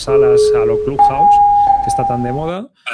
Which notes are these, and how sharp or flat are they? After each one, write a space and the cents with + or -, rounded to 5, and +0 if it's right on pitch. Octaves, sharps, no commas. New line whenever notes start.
G#4 +35
G#5 -25
G5 +30